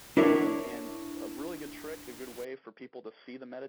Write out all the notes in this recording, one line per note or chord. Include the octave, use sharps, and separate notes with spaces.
D4 E4 A#4 C#5